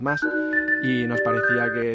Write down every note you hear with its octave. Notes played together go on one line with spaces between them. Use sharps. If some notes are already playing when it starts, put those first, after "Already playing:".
G6
D#4 F#4 A#4 D5 F#6
A6
A6
G4 D5 A6
D#6
F#6
G6
A6
G6